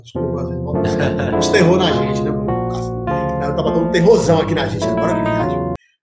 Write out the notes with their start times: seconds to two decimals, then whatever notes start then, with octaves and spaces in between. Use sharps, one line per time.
0.15 E2 C3 F3
0.73 G1 F#2 D3 F3 A3
1.32 F2 D3 F3 G#3 E4
1.90 C#2 B2 G#3 F4
2.48 A#1 A#2 F3 F#4
3.07 D2 C#3 F3 F4
3.65 A#1 A#2 F3 A3
4.23 G#1 G2 E3
4.82 A#1 A#2 F#3 A3 E4
4.97 E4
5.11 D#4
5.26 D#4
5.40 E2 C#3 F#3 F4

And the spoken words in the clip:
os coroas às vezes botam os, terror na gente, né? Eu falei, pô, Cássio, tá botando um terrorzão aqui na gente, agora que viagem.